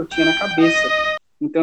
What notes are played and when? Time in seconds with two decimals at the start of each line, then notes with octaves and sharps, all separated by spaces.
0.14 G5
0.61 D#5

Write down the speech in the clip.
eu tinha na cabeça. Então